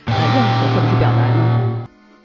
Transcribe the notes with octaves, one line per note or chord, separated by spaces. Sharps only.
A#2 G4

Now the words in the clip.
呃认可或者是表达呢？